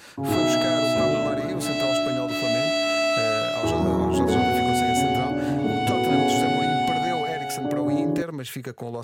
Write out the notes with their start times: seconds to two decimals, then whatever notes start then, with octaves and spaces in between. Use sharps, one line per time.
0.17 C#3
0.28 B1 B2 E5
0.96 D2 D3
1.63 E5
2.30 E5
3.63 E2 E3
3.79 F#2 F#3
4.13 C#4
4.20 B3
4.28 A3 F#5
4.35 B2 B3
4.96 C#3 C#4
5.14 C#3 C#4
5.30 D3 D4
5.47 C#3 C#4
5.63 A2 A3 F#5
5.85 B2 B3
6.08 C#3 C#4
7.64 D3 D4
7.87 C#3 C#4
7.99 E3